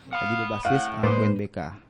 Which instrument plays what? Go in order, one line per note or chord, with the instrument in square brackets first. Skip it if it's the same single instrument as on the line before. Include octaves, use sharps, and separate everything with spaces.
[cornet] F5 [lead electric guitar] F#5 B5
[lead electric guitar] A2 [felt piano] F5 [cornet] F#5
[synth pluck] A2 A#3 D5 [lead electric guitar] G#3 [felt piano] B4 [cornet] C5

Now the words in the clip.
Jadi berbasis uh, UNBK